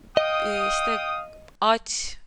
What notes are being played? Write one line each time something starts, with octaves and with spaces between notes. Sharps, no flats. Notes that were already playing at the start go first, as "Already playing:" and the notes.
D#5 F5 G5 D#6